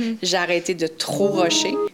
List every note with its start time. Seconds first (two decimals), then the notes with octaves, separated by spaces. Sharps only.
1.09 D3
1.21 G#3
1.32 E4
1.48 D#4
1.71 G#4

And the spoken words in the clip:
J'ai arrêté de trop rusher.